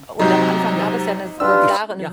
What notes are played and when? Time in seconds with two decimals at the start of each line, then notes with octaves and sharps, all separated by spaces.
0.19 G#2 C3 F#3 D#4
1.40 D4 F4 G4 B4 E6